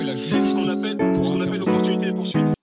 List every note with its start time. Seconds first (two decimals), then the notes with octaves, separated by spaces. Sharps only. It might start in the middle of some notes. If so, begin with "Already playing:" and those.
Already playing: A3 C#4 F#4 A4
0.31 G#3 C#4 F#4
0.99 F#3 C#4 E4 A4
1.66 F#3 A3 D#4 F#4 B4
2.34 D#3 G#3 B3 D#4